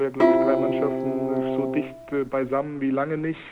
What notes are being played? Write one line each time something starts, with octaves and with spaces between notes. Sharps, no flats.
C3 E4 F4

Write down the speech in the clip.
wir, glaube ich, drei Mannschaften so dicht äh, beisammen wie lange nicht.